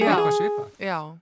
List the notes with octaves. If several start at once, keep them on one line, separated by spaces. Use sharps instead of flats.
G#4
D4
F#4
G#4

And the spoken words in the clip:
Já. eitthvað svipað. Já,